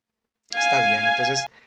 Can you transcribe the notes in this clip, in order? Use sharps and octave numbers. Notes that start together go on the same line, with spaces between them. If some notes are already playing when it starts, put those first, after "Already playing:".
F5 G#5